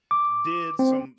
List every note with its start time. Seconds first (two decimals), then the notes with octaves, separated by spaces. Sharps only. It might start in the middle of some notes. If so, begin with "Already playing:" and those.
0.11 D6
0.79 C4